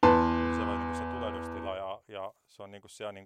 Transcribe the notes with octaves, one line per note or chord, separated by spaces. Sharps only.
E2 B4 A5 C6